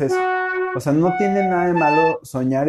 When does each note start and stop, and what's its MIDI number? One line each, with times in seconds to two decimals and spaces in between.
0.08 0.75 66
1.03 1.64 78
1.75 2.10 81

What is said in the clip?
eso. O sea, no tiene nada de malo soñar